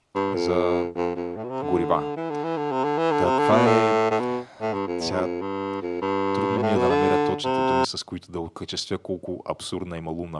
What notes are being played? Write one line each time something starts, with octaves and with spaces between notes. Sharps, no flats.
G2
F2
F2
F2
A2
B2
C3
D3
E3
D3
E3
D3
C3
D3
E3
D3
C3
D3
B2
A2
A2
B2
A2
G2
F2
E2
G2
F2
G2
F2
G2
B2
A2
B2
D3
C3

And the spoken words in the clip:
за горива. Та, това е... Сега, трудно ми е да намеря точните думи, с които да окачествя колко абсурдна и малумна